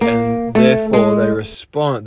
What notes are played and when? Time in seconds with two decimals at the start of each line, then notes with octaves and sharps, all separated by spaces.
0.01 A#3
0.55 A3
0.93 G#3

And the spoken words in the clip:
and therefore they respond